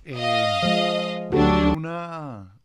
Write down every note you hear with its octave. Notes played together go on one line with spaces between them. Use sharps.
D#5 F5
F3 G#3
D2 F#3 D4 F#4 G4 A4